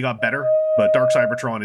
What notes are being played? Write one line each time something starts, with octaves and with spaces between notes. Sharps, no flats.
D#5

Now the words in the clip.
got better, but Dark Cybertron